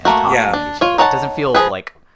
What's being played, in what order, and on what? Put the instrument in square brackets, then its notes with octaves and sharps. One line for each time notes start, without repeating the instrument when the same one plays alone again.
[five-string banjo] A3 A#3 F#4
D4
F4 C#5
D#4 C#5 F#5 G#5 A5
F3 C4 G#4 B4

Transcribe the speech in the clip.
and talking Yeah. at each other it doesn't feel like